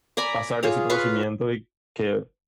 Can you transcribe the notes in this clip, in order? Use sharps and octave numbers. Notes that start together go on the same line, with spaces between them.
D5 G#5 A#5 B5
F4 G#4 C#5
F4 B4 F5 C#6